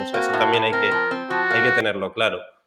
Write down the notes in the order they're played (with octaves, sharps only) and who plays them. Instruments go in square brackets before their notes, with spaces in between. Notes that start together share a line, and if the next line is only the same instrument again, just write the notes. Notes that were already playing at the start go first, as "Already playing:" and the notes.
Already playing: [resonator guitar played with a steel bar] C4
[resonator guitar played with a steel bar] A#3 [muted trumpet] F#4
[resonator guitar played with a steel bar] A2
A2
[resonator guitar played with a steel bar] C4 [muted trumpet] A#4
[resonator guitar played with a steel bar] F3
C4
[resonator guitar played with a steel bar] F3 [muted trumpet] F#4
[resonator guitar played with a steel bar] A#3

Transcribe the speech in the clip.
O sea, eso también hay que, hay que tenerlo claro.